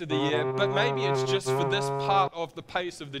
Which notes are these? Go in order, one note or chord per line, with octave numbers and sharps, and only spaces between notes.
C3
C#3
B2
C3
C3
C#3
C3
C#3
C3
C3
C3
C#3
C3
C#3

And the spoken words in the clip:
of the year, but maybe it's just for this part of the pace of the